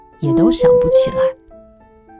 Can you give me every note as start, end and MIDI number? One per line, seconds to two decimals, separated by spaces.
0.24 0.50 64
0.60 0.89 71
0.91 1.27 72